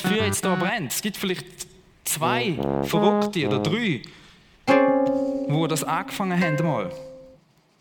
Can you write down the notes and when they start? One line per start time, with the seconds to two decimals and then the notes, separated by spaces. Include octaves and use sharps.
0.04 F#3
0.19 G2
0.43 F#3
2.21 B2
2.56 C#2
2.93 G#3
3.42 G#2
4.67 C4 C#4 G#4 C5 D5
6.41 C5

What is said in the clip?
Feuer jetzt da brennt, es gibt vielleicht zwei Verrückte oder drei, wo das angefangen haben mal.